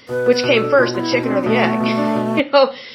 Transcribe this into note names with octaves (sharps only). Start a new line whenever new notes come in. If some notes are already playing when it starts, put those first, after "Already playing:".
B2 B4
B3
B4
B2
A4
D4
B2 F4
B3 F4
E4
B2
C4 D4
B2 A3
B3
B2
D4
B2